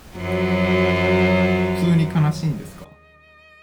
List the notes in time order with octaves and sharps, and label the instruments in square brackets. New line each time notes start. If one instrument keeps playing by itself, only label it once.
[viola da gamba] F#2 F3 F#3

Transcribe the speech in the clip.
普通に悲しいんですか？